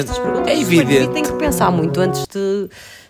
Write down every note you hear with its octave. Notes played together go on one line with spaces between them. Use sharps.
B3
F#3
F4
B2
B2
B3
F#3
B3
F#3
F3
C#3
C#3
C#3
F#4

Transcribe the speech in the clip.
estas perguntas. É se evidente. Tenho que pensar muito antes de,